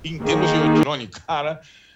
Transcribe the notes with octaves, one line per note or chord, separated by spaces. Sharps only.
D#3 A#3 D#4 G#4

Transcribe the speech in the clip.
Em termos de Tirone, cara,